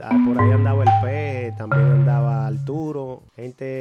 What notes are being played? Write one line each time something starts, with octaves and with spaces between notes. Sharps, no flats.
B3
G#2
G5
C#3